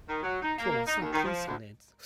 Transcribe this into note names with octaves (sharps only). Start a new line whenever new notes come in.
D#3
F#3
D#4
A#3
D#4
D#2
D#3
F3
D2